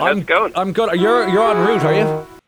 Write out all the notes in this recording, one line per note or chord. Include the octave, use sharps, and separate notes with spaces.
E4 F#4
G#4
D#3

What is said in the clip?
How's I'm, it going? I'm good. You're, you're en route, are you?